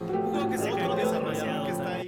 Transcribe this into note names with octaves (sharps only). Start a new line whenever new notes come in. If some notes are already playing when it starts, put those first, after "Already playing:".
Already playing: A1 A2 F3 G#4
F#4
A3 G4
A2 F4
F#4
A1 G#4
G4
F3 C#5
C5
A3 B4
A2
A1
F3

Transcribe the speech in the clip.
un juego que se Otro desarrollador que está también.